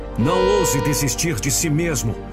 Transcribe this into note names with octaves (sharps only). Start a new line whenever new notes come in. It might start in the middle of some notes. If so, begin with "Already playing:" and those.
A#4 B4